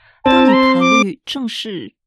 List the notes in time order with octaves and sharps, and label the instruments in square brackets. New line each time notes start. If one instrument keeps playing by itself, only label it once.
[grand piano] C4 [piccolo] A5
[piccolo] A#5
C6
D6